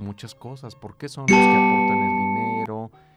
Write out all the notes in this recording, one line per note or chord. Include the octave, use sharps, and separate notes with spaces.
G3 B3 G4 A5 C#7